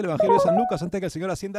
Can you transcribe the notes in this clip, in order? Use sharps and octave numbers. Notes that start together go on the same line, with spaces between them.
D#5
A#4
C#5
E5
F#5